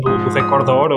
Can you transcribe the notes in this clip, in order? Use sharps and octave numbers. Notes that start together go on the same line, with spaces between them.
G#2 F3 D#6
D#6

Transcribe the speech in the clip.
do, do recorde da hora.